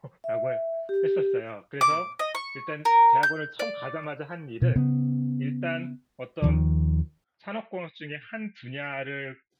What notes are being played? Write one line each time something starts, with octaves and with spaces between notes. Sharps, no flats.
E5
G4
D6
D#5
C#6
A#4
G6
D5
B2
C#3 B3
D#2 D#3 F3